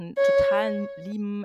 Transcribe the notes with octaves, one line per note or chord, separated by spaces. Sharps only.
C#5